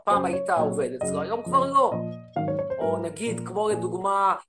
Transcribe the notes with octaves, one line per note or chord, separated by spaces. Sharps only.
F#2 C#3 F#3 C5
C#5
A#2 F#3
F#2 C#3 F#3 D#5
F#2 C#3 F3
A#2 F3 D#5
G#2 D#3 F#3 F5
C#5
C#5
C5
G#2 F#3 A#4
A#2 F3
A#2 F3 G#4